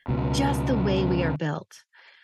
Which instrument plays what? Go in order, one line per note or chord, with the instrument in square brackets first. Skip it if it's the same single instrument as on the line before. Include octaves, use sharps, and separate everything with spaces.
[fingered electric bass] C#2 B2